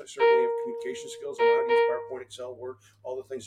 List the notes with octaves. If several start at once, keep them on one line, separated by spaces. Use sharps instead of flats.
A#4
A#4
A#4